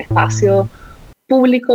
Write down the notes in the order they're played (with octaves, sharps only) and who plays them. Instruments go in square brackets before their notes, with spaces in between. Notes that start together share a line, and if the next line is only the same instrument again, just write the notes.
[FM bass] A2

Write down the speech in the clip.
espacio público